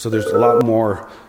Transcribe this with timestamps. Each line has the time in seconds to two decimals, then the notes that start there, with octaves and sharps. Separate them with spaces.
0.13 C5
0.26 A4
0.34 A#4
0.44 A4